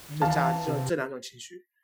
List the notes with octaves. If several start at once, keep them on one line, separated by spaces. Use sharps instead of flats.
E3 F5 A5
C3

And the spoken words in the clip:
就加这种、嗯、这两种情绪。